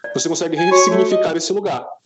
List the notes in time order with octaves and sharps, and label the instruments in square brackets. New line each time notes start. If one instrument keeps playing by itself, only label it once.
[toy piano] D5
[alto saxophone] G#5
[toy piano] F#4 [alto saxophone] C#5
[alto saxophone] A3
D#5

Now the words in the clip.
você consegue ressignificar esse lugar.